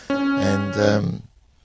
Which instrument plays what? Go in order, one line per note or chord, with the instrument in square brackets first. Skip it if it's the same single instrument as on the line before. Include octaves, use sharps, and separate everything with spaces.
[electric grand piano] C#4